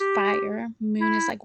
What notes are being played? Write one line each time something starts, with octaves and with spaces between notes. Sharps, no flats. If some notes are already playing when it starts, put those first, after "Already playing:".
Already playing: G4
E4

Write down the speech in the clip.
fire, moon is like